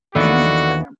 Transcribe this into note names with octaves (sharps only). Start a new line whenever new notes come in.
D#2 D3 E3 B3 F#4